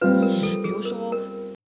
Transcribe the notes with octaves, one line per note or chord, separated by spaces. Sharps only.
G3 C4 F4 B4
A#4
A4
G#4
A#4
A#4